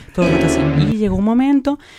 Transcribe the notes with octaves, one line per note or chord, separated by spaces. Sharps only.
D#2 D3 F#3 C4 C#4 E4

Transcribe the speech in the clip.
Todo el rato así. Y llegó un momento